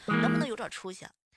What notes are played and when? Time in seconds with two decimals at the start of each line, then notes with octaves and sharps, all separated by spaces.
0.08 G#3
0.11 E3
0.13 A#3